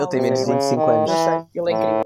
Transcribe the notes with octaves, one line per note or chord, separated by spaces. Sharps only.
C3
C#3
D#3
E3
A2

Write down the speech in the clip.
ele tem menos de sério, 25 anos. Eu sei, ele é incrível.